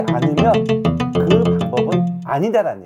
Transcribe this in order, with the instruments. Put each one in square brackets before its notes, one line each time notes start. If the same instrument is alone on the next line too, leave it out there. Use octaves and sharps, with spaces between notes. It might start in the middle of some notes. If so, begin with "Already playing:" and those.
Already playing: [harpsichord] A3
E3
E3
E2 C4
A3
A3
E2
B3
F2
F2 D4
F2
G2
A3
F3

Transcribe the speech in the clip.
않으면 그 방법은 아니다라는